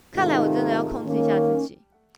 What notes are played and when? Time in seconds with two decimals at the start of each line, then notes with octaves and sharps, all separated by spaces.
0.15 G#2 C3 D#3 A3 D#4 F4
1.05 D#3 A#3 C#4